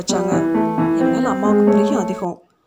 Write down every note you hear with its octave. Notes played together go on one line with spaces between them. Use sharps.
G3
E3
A3
E3
C4
C4
G#3
A3 C#5
A3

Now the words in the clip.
வச்சாங்க. என் மேலே அம்மாவுக்கு பிரியம் அதிகம்.